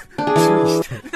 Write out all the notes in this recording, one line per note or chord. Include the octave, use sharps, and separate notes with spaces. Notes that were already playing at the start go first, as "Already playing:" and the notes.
D4
G#4
E3